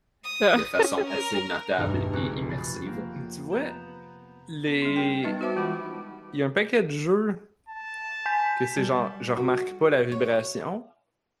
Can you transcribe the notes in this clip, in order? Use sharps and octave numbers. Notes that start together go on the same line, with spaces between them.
D#6
C#4
A#4
B1 E2 G2 B2 D#3 A3
F1 B1 C#3 C#6 F#6
B5 A6 C7
A#3 C4
B3 A#5 G6 E7
B3
G3 D4
G4 A#4 G5
G3 B3 D#4 B4 D#5 E5
F#4 B4 C5 E5 A5 D6
E3 G#3 F4 G4 B5 C#6
A5
G#5 G6 B6
G3
F#4
C#5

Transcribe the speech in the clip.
Ah. de façon assez notable et immersive. Tu vois, les. Il y a un paquet de jeux que c'est genre, je remarque pas la vibration,